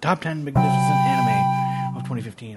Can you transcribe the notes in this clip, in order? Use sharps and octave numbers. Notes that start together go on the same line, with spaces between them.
C3 F#3 G5 B5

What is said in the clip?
top 10 magnificent anime of 2015.